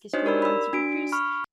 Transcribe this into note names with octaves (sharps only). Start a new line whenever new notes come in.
D4 D#4 F#4 C5 C#5 D#5
G4 A#4 D5 B5 E6
B5 E6
D4 F#4 D7
B5 C#6 F6